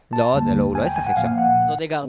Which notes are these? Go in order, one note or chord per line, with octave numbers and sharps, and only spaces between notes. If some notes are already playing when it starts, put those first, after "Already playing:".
A5
D#2 D3 G3 A#3
G#5
G5
G#5
F#5
A#2 F3 A#3 F5
F#5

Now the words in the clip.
לא, זה לא, הוא לא ישחק שם. אז אודגרד.